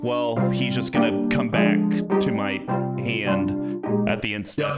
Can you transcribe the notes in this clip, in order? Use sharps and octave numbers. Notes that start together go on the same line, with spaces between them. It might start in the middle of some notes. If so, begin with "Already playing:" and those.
Already playing: D4
C3 G3 C4 F4
D#3 G3 A#3 D4 G4
D3 F3 G#3 D4
G3 C4 D#4 G4
C3 G3 C4 F4
C3 G3 D4 F4
A#2 G#3 D#4 G4